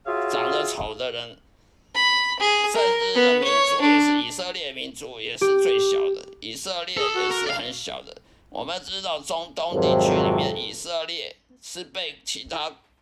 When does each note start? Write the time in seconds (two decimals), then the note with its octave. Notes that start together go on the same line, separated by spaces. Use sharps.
0.06 F4 F#4 G#4 C#5 E5 F5
1.94 B5
2.39 G#4
2.76 A#4
3.15 B3
3.43 C#5
3.81 D4
5.41 G4
6.97 G#4 A4
7.13 F#4
7.31 A#4
7.47 D5 F5
9.72 G#1 F2 C3 F#3